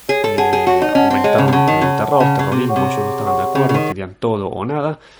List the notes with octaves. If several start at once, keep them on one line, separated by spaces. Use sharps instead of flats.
G#4 C#5
A4
G#4 F#5 A5
G#4
F#4 C#5
D#4
C#4 F#5 A5
C4
G#3 C#5
C#3
C3
C#3 F#5 A5
D#3
C#3 C#5
F#5 A5
C#3
C#3 G#4
C3
C#5 F#5 C#6
C3
G#4
C#5 F#5 C#6
C#3 G#4
C#3
D#3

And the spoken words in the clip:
eh, aumentaron el terror, terrorismo, ellos no estaban de acuerdo, querían todo o nada,